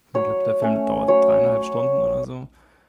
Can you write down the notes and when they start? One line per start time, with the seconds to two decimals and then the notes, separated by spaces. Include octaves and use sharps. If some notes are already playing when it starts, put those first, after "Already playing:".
0.15 F#3 C#5
0.62 A3 C#4
1.08 F#3 C#5